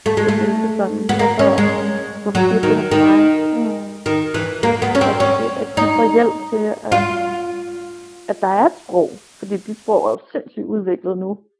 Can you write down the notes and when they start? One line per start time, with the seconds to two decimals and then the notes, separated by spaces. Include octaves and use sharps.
0.06 A3
0.17 G#3
0.28 A3
1.09 B3
1.19 A#3
1.39 C#4
1.58 G#3
2.35 F#3
2.63 D#3
2.91 D#3
4.06 D#3
4.34 E3
4.63 A#3
4.82 B3
4.95 C#4
5.01 C4
5.20 C#4
5.77 D#4
6.92 F4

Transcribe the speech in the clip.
det føltes sådan? Hvorfor, hvorfor skete det her for mig? Mm. At, at de får hjælp til, at, at der er et sprog. Fordi dit sprog er jo sindssygt udviklet nu,